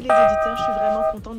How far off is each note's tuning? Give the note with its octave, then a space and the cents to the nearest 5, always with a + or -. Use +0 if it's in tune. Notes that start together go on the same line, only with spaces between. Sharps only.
D#5 +35 G5 +0 D#6 -45